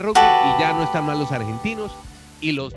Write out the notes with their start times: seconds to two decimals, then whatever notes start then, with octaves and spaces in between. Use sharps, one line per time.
0.15 F#4 G4 A4 B4